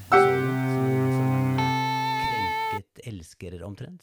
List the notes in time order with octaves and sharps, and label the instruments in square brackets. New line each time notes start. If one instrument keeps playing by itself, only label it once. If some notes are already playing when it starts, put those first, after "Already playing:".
[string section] C3 [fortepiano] G4 F#5 E6
[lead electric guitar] A4